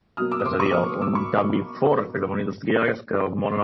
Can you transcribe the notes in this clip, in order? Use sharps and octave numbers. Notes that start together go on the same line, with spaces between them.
B2 F#3 A#3 D#6 F6
D6 E6
D#6
C6 D6
C#6 D#6
D#6 F6
D6 E6
B5 C#6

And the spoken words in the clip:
És a dir, un canvi fort respecte al món industrial és que el món en